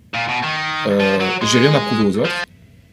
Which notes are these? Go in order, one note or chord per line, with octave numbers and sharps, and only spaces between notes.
A#2
B2
D#3
F3
F#3
G#3
F3